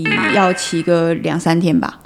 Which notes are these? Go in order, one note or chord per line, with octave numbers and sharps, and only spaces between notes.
A4
G#4
F#3
D#4
C5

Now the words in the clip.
要骑个两三天吧。